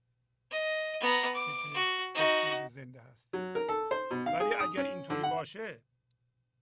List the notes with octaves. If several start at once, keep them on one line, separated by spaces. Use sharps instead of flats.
D#5
B3 A#5
D6
F#4
D#4 F#4
F#3
A#4
A4
C5
B2
F5
G#4
D#6
C#4
D3
F#5